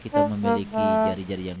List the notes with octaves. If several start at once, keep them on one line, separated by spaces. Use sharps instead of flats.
D4
A#3
A3